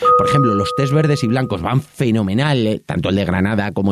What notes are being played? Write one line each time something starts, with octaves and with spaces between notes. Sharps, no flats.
B4 D#6